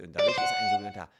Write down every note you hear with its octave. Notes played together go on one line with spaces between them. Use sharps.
D5
C5
F#5